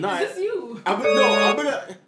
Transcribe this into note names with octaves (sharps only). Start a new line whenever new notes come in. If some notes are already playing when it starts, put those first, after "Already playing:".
G#3 A4 C#5 D5 D#6 C#7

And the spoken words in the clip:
Nah, Is this you? I'm, no, I'm gonna.